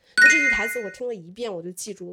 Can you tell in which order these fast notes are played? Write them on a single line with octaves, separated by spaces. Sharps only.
F#6 A#6 D#7 C7